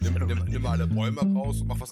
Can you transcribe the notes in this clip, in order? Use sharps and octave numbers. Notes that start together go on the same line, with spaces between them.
F2
A1
E2
A2
G3
A1